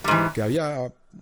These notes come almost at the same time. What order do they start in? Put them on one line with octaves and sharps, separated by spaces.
G3 G#2 E3